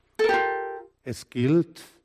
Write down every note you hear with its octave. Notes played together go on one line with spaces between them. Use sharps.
F4 G4 A4 A#4